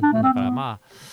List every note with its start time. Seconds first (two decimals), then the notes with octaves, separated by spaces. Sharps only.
0.02 D4
0.13 A3
0.23 C4
0.33 B3